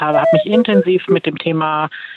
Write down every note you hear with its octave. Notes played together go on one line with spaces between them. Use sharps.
E5
E5
D#5
B4
B4
G4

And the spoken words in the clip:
habe, habe mich intensiv mit dem Thema